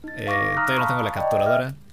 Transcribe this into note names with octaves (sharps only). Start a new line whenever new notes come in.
D#4 A6
F5 C#6 D6 A#6
A#5 D#6 F6 F#6
F5 A5 B5 C#6
D5 D#5 G5
E5 F6